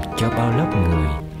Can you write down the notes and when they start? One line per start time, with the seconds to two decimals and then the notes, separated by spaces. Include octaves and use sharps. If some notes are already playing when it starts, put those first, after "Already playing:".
Already playing: D#3 F#3
0.12 B3
0.22 F4
0.32 D#3 F#4
0.52 D#3 G#4
0.71 F#3 B4
0.91 A#3 C#5